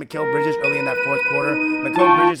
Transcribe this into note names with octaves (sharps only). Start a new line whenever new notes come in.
A#4
B4 D#7
D#4
F4 G5 A5 C#6